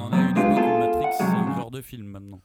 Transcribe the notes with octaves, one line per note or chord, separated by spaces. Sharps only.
F#3 B3 C4
G#3 D4 F4 G4 A4 B4
B3 D#4 F4 G#4 A4
F#5
F2 C3 F#3 G#3
C#3